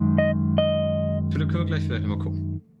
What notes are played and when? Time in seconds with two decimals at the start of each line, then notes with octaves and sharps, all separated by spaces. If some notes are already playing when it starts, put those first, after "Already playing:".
Already playing: F#2 D#3 G#3
0.18 D#5
0.58 D#5